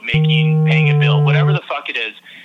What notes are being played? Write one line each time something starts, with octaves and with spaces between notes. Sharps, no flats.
D#3
D3